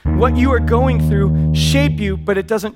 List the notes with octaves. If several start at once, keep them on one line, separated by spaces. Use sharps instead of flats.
D#2 D#3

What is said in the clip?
what you are going through, shape you, but it doesn't